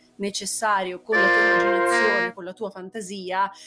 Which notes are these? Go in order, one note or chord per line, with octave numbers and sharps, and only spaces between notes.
F4 A#4 C5 D5
A#3